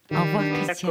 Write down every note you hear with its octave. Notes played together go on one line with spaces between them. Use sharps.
D#3 G3
G3 D4
B3